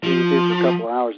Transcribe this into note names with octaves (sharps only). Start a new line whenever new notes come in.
F3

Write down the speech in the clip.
he was here for a couple of hours.